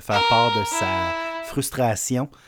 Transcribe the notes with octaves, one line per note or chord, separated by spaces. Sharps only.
A#4
E4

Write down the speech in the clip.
faire part de sa frustration